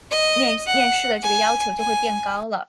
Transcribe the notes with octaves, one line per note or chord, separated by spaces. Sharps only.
D#5
F#5
G#5
G#5